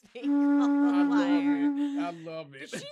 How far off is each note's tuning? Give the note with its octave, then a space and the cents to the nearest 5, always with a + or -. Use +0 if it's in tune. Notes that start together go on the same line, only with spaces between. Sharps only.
C#4 +45